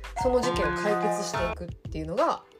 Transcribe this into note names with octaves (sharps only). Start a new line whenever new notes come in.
F5 F#5 A#5
F3
F#6 G#6 D#7
D#5 F#5 D#6
D#5 G#5
A3 A#5 E6 F6